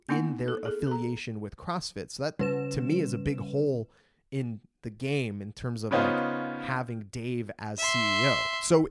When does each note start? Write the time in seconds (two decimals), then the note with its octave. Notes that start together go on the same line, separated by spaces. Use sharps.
0.09 A#3 B3 D#4 E4 F#5
0.48 A4
0.65 G#4 A4
0.87 A4 A#5
2.39 C#3 G3 B4 E7
5.91 C#3 B3 C#4 D#4 F4 C5
7.78 E5 C6